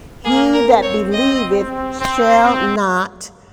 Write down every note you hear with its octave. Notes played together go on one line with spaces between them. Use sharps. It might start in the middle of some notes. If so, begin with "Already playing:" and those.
A#3 G#4
A#4
C4
C#5
D#5
C4
C5
C4